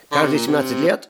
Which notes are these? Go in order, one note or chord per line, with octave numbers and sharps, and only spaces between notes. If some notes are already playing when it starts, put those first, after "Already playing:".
D3
C3
A#2
C3